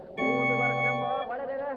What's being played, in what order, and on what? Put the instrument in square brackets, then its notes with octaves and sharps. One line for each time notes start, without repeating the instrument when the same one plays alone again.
[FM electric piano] C3 A3 [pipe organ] D5 G5 C#6 [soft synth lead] C#7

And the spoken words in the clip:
മൂന്ന് വർഷം വളരെ